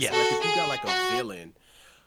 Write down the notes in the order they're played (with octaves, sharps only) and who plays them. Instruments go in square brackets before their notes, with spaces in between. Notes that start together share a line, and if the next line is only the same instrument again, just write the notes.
[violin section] F#4 A4
G#4
F#4